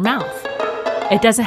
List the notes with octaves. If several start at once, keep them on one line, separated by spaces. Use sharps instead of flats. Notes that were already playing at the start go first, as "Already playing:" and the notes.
G5
C5
C#5
A4 A#4 D#5
B4 D5 E5
F5 G#5